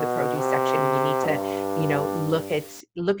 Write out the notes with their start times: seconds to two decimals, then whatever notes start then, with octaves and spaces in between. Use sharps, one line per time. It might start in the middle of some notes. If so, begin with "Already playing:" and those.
Already playing: B2
0.37 C3
1.25 G2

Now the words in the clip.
the produce section you need to you know look at look